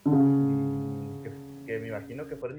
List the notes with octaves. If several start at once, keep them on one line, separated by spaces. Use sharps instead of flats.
D3
C#3